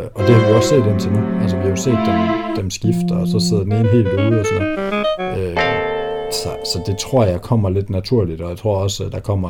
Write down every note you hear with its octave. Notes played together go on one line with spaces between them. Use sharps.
G3 E4 F#4 C5
A2 C3 F#3
A3 E4 F4
F3
A#3
B4
B4
C#4
D#4
A4
D#4
G3
G#3
D#5
F#3
D#2 C4 A4 F5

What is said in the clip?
og det har vi også set indtil nu. Altså vi har jo set dem, dem skifte, og så sidder den ene helt ude og sådan noget. Øh, så, så det tror jeg kommer lidt naturligt, og jeg tror også, at der kommer